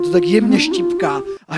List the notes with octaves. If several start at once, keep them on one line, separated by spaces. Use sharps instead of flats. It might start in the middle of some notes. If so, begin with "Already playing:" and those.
Already playing: F4
A#3
C4
D4
D#4
G4
F4
G4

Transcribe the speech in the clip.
to tak jemne štipká a